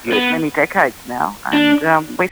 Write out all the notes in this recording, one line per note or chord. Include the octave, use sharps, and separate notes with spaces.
B3
D4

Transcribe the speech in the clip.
for Yes. many decades now, and um, we